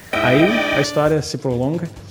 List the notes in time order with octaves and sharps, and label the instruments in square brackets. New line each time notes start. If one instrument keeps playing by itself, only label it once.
[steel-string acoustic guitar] G#2 E4 [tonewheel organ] D#5 G5 [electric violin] E5
[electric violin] D4 D5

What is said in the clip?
Aí a história se prolonga,